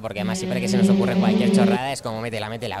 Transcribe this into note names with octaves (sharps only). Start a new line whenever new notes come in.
F#3
G3
A3